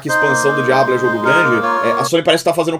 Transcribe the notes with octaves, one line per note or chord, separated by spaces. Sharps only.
D#4 C5
A#3
D#4
G#3
D#4
G#3
D#4 A#4
A#3
F4 C#5
A#3